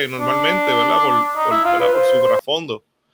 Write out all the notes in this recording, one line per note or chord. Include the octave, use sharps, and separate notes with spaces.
D4
D#4
E4
F4
B4
C5
C5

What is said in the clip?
Eh, normalmente, ¿verdad? Por, por, ¿verdad? por su trasfondo.